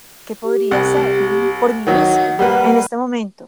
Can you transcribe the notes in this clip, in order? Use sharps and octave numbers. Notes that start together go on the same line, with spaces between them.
G4
C2 F#5
D#3 F#3 F#5
G3 A#3 B4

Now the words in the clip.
¿qué podría ser por mí mismo en este momento?